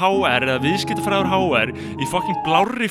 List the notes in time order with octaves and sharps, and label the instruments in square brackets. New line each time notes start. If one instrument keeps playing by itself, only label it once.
[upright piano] F2 [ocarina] G#5
[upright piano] G#3
C#3
F2
E3
E3
C#3
F2
F2
G#3
E3
G#3
[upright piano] D3 [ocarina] A#5
[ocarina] A#5
[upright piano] D#4
[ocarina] A5
[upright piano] D3 [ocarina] G#5
[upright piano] D#4 [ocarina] G5